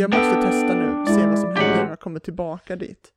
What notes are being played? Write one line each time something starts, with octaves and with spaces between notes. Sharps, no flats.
B3 D4 A4 G5
G#3 E4 D5
A1 F#3 G#3 G4 F#5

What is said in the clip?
jag måste testa nu, se vad som händer när jag kommer tillbaka dit.